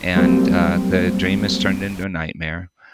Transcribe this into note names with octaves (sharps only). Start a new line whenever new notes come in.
F#3 G3 A#3 C4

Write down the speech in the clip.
and uh, the dream is turned into a nightmare